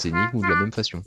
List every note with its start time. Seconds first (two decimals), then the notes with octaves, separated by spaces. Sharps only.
0.14 F4
0.43 F4
0.49 D4